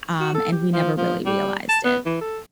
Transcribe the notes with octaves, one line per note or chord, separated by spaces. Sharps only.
F#4
A4
G4
F3
F3
G3
A5
B3
E3
A4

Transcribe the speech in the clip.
Um, and we never really realized it.